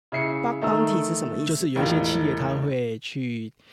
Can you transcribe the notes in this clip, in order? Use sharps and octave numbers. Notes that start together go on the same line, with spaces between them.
C#3 E4 C7 C#7
D#3 A3 A#5 E6
E1 A1 F4 G4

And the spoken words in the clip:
Bug Bounty 是什么意思？就是有一些企业他会去